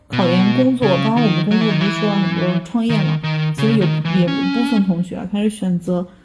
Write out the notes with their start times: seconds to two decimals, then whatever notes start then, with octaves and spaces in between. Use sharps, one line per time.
0.13 B2
0.82 C#3
1.17 D#3
1.51 F#3
1.61 E3
1.71 D#3
1.81 E3
2.90 D#3
3.24 D#3
3.58 C#3
3.81 D#3
4.05 E3
4.28 C#4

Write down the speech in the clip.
考研工作，刚刚我们工作不是说到很多创业嘛？其实有也有部分同学啊，他是选择。